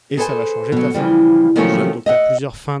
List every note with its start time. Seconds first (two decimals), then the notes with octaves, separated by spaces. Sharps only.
0.17 G#4 A4 B4 C5 G#5
0.72 B2 F#3
0.94 C#3 E3 F3 G3
1.56 D#3 F3 F#3 A3 A#3 C#4
2.06 D#5 E5 F#5